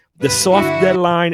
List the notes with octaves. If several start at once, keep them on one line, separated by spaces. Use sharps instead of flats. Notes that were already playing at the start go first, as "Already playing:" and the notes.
G2 B4
D3 E4 F#4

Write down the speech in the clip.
the soft deadline